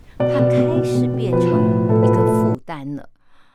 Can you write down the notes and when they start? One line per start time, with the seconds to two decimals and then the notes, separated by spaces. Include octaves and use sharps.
0.20 B2 D5
0.39 B2
0.58 B2
0.76 B2
0.95 B2
1.14 B2
1.33 F3 B4
1.52 A2
1.70 F3
1.89 A2 A4
2.03 B4
2.08 F3
2.15 A4
2.27 A2